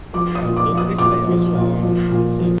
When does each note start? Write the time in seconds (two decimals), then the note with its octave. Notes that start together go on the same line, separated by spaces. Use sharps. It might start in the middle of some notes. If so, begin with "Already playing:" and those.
0.14 F3 D6
0.35 D#6
0.43 A#2
0.57 D6
0.71 F3
0.77 D#6
0.98 A#2 D6
1.27 F3
1.55 A#2
1.83 F3
2.11 A#2
2.39 F3